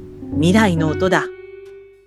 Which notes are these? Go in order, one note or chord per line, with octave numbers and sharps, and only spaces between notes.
C4
F#2 D3 B3 C#4
D#4
C4 D4
C#4 D#4